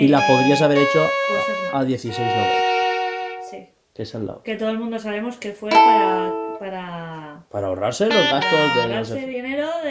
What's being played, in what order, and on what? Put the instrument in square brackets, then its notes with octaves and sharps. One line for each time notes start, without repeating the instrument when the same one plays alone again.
[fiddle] G#5
C#5
[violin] F#4 A#4
[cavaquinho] E4 A4
[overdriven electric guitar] D4
A#4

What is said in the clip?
Y la podrías haber hecho a- cosas a, malas. 16 novenas. Sí. Que es al lado. Que todo el mundo sabemos que fue para. para. Para ahorrarse los gastos para de, los ahorrarse efe- dinero de.